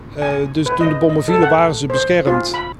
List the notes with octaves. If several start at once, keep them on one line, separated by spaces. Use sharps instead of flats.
G#5
B4
D#5
D#5
A4
F#5
C5
F4
B5